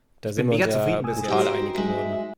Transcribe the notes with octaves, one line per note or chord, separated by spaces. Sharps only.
G#5 D#6 E6
D#4 F#4 G4 A#4 C5
G#3 E5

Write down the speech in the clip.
Da ich sind wir bis brutal jetzt. einig geworden.